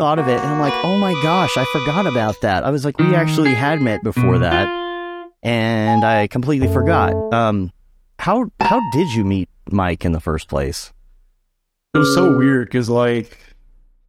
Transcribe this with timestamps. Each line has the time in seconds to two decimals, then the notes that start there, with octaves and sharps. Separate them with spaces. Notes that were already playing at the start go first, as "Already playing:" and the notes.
0.16 A#3 F#4
0.65 B4
1.14 D6 D#6
2.99 D#3
3.46 G#4
4.17 B2
4.52 F4
5.87 G#5
6.62 F#2 A3
8.61 A5 A#5
11.95 C#3 B4 D6 F6